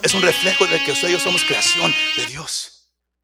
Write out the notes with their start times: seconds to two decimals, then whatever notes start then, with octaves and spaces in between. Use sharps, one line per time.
0.10 B3
0.31 C#4
1.27 C#4
1.37 D#4
1.52 F4
1.66 F4
1.81 D#4